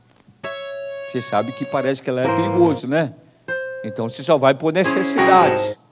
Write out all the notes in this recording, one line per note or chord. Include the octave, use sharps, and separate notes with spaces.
C#5 E5
G#2 E3 A#3 A#4 C5
C5
E2 C#4 E4 G#4 C5 C#5
C2 F#4 G#4 A#4 F#5 G5 A#6
G#2 A5